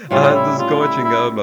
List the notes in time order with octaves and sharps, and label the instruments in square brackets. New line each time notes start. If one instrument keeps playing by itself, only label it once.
[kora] A2 G3 C#4 [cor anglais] F4
[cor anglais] E4
F4
E4
E4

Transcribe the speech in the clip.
Ajá, entonces, ¿cómo chingados lo